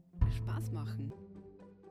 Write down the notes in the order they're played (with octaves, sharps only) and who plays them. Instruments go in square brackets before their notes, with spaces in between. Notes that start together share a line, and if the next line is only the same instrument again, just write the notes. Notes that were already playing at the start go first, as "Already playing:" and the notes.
[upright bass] A2